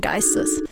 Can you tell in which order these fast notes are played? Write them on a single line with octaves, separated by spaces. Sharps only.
F#4 D#4 A4 G#4 D4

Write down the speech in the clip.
Geistes.